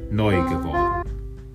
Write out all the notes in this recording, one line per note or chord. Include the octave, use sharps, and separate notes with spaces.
C4
F4